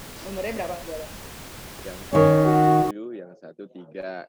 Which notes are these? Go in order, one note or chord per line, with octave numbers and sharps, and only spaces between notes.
D#3 C#4 C#5
F#4